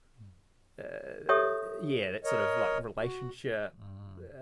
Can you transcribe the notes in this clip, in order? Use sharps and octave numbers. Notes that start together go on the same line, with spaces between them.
G4 A4 C#5 E5 D#6
A#4 C#5 D#5
F#4